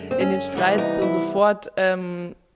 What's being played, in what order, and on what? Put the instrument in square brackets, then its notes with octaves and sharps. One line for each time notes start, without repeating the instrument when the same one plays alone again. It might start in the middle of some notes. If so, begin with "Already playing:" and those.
Already playing: [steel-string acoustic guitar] F#2 D3 G#3
C4
C#4
C3 E3 G3 B3
D#4
E4